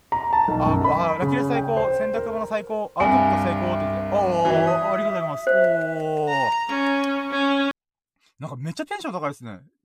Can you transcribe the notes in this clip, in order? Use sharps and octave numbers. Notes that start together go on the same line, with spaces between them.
A#5
A5
B1
F#2
B5
C#3
G5
C5
A#4
C2 G2 G#5
E3 F#3 E5
D#6
C5 E5
A#5
C#4
C#4